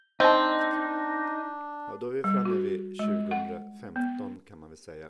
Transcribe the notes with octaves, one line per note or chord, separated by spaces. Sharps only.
C4 D4 D#4 D#5 A5
G3
F#4
G#3
F#5
B3